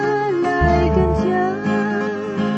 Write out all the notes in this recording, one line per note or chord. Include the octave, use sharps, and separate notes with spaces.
D2 D#3 G#3 A3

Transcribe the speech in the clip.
lại gần cha